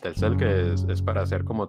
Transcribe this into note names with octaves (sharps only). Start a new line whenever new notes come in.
F#1 F#2 C#3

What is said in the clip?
Telcel que es, es para hacer como